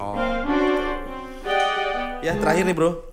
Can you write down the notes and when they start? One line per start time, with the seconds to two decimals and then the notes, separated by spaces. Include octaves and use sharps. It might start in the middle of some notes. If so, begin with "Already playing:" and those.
0.13 A#3 C4 C5 F5
0.44 C#4 D4 F#4 C5 D5
1.03 C4
1.42 G4 G#4 D5 D#5 F#5 G5
1.96 B3
2.29 G#3 A3 G#4 A5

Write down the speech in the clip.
Oh. Gitu. Ya, terakhir nih, Bro.